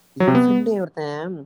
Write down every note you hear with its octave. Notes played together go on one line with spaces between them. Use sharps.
F#3
C3
B3